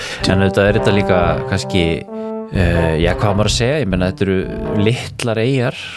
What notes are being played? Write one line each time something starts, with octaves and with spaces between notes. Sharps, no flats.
A#2 G3
A#2 G3
C3
A#2
C3
A#2
C3
G3
A3
C3
A#2
C3
A#2
C3
A#2
C3
A#2
C3
D#3
D3
F3 A3
D#3
D3
D#3